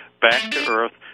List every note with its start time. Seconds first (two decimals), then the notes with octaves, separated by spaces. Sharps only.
0.33 A3
0.52 D4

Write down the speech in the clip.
back to Earth